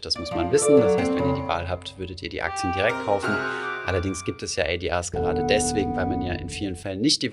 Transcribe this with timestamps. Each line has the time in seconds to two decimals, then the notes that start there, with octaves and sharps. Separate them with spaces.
0.16 D5
0.31 F3
0.58 A4 D5
0.77 F#3
0.98 C4
1.19 C#3
2.45 G4
2.89 C4 A#4
3.23 C3 F#4 G#4 F6
3.61 D6
5.14 F1 A#1 D#2 B3 A4 F#5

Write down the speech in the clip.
Das muss man wissen. Das heißt, wenn ihr die Wahl habt, würdet ihr die Aktien direkt kaufen. Allerdings gibt es ja ADRs gerade deswegen, weil man ja in vielen Fällen nicht die